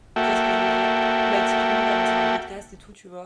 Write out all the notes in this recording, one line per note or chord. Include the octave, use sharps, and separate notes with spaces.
A#3 F#4 A4 E5 G5